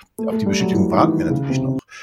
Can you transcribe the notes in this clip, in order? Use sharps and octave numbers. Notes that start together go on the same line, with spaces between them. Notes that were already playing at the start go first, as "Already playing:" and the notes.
A3
A3
G3
F#3
E3
D#3
E3
C#3
C3